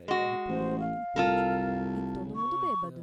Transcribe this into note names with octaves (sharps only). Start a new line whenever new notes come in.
G#3 F#4
A1 C5
F5
C2 F4 A4 A#4
C#6